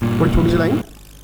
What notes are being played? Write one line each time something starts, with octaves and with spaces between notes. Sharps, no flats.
G2 A#2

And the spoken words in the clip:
बड़ी छोटी सी लाइन।